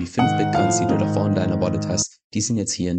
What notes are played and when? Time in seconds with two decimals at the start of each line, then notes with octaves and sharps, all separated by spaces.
0.19 G#2 D#3 F#5
0.54 A2 F3 F5
0.89 G#2 D#3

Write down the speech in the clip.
die 5 Bitcoins, die du davor in deiner Wallet hast, die sind jetzt hier in